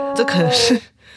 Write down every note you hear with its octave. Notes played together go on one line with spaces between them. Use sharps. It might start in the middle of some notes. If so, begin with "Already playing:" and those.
Already playing: C#4
B3
A#3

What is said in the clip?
这可能是